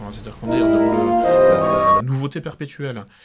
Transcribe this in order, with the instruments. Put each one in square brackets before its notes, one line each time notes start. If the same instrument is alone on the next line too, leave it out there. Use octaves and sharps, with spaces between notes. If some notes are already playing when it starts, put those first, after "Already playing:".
[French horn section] G3 D#4 E4 [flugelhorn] A#4
[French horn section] A#3 F4 [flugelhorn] F5
[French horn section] G2 C3 E3 [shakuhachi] C5 [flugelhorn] D#5
[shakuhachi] C#6